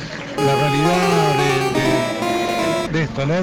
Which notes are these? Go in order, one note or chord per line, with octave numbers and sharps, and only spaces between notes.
G#4
F4
F#4
G4
G#4
F#4
G4
G4
D#4
E4
F4
F4
E4